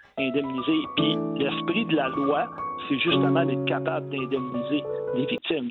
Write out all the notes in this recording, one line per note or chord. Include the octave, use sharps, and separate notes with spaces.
E5
B5
D6
C#6
C#6
E3 A3 D4 D6
C#6
D6
C#6
D6
C#6
D6
C#3 F#3 C#4 C#6
D6
C#6
D5
A4
B4
B4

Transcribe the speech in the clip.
indemniser. Puis l'esprit de la loi, c'est justement d'être capable d'indemniser les victimes.